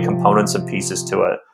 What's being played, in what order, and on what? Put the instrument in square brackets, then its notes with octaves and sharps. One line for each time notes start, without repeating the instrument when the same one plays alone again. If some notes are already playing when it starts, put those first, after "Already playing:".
Already playing: [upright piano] C3 F3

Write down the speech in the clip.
components and pieces to it.